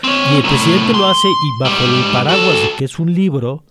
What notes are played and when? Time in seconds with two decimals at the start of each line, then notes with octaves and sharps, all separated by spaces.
0.04 C4 C#5
0.44 C2 A2
0.94 C6
1.65 G#2 G3
2.29 F#4 A4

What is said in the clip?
Y el presidente lo hace y bajo el paraguas de que es un libro,